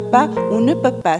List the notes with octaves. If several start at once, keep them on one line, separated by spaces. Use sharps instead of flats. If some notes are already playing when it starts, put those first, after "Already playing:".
Already playing: A#2 F#3 G#4 A#4
A3
F3 A#4 C5
A#2